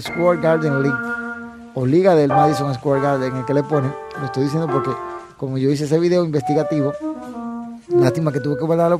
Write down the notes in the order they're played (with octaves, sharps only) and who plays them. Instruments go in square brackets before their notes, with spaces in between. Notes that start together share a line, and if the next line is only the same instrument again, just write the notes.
[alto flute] A#3 [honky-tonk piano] C7
[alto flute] C5 [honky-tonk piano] D5 G5 D6
[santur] A3
G4 D5
G5
F4 G4 E5
[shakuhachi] F#5
D5
D#4
B3
A#3
F4
C#5
B4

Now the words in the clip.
Square Garden League, o Liga del Madison Square Garden, en el que le ponen, lo estoy diciendo porque como yo hice ese video investigativo, lástima que tuve que guardarlo